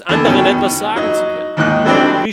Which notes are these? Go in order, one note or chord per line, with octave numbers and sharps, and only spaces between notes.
E2 D3 A5
B2 D#3 C#4 G4
F#3 D#4
D#2 G#2 D#3 D#4 F#6
D3 E3 F#3 G3 C4 D4